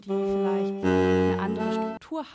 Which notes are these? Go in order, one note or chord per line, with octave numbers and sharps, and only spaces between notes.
G3
F#2
A3